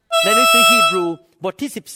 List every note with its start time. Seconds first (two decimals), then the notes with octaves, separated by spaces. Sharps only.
0.13 E5